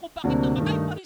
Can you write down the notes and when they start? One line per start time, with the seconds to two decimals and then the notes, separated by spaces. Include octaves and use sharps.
0.24 D2 C3 F#3 A#3 D4
0.56 G2 D#3 A3 D#4